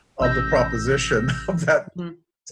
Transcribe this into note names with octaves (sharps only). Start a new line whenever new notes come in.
A1 E6 G6 A#6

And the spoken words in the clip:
of the proposition of that mm-hmm.